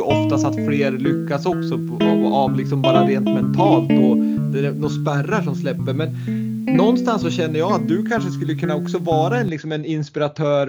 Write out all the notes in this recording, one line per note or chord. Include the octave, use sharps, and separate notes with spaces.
A2 D#4
A3
E3
E3
G#3 E4
C#3
E4
G#3 F4
E4
C#3
E4
D#4
E4
A3 D4
D3
D3
F3
B2
A3
C4
F#3 B3
B2
A3
C#3
F3
C#3